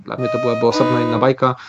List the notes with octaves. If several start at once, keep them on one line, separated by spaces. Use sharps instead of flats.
D#5
D#4 B4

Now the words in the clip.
Dla mnie to byłaby osobna inna bajka.